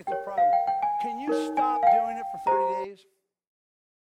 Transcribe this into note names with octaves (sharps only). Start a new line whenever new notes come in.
G4 A#4 C#5 G5
F5
G5
G5
G#5
D#4 A#4 C#5
G#5
F5
G5
G4 C5 A#5